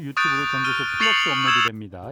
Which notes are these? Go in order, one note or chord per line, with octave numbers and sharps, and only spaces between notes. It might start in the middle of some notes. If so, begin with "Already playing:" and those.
C#6 D#6 F#6 G6 A6 D7
F6 D#7 G7
C#6 A6 C7 C#7 F7 F#7
D#6 E6 G#6 E7 F7